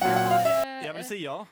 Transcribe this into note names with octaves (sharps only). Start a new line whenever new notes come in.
A#2 F#3 F#5
F#5
F5
E5